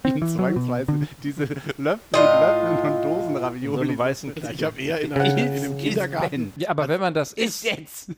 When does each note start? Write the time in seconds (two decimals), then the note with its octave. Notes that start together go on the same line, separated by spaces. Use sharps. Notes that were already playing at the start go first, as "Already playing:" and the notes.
0.05 C4
0.22 E3
0.39 F#3
0.56 B2
0.88 D3
2.14 A2 F4 D#5
5.16 C#3 F#5